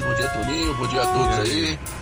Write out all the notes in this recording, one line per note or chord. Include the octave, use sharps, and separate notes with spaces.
C#5
F5
B5
C#6
F#4